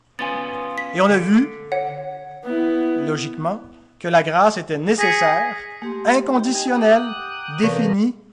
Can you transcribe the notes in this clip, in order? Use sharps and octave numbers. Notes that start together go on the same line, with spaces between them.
B3 C#4 F4 G#5 A6
B6
D3
C#5 F#5
B3 E4
G#4 A#6 B6 C#7
A3 A#3 G4 C6
D#4 G4 G5
D#5 G#5
F#5 G5 A#5 D6 D#6 F#6
C3 E3 B3 A4 A#4 F5 A5 A#5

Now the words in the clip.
Et on a vu logiquement, que la grâce était nécessaire, inconditionnelle, définie